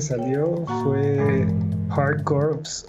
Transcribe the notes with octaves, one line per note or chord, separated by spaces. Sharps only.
A4 C#5 G5
A2 A#3 F#4 F#5 A#5 A6
G2 A#2 E3 G#3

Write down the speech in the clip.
salió fue Hard Corps